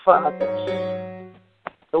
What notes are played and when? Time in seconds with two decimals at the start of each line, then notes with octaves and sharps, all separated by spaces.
0.13 F#3 C5
0.40 G#2 C#5
0.67 F#3 C#5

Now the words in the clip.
for others to